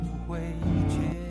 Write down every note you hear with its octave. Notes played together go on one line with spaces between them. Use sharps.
F#1 F2 A2 D3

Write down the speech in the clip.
会绝